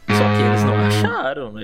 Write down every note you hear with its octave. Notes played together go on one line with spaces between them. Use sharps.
G#2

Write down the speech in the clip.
Só que eles não acharam, né?